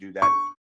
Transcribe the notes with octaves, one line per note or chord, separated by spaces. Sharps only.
C#6